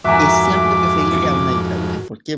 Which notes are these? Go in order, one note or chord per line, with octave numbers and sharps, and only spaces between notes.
F2 G#2 F#4 A#4 E5 G#5 D6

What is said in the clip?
es siempre preferible a una dictadura. ¿Por qué?